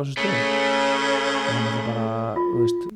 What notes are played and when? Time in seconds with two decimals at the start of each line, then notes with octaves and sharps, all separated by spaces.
0.17 C#3 A3
2.36 F4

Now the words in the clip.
á þessu stöðum. Það er náttúrulega bara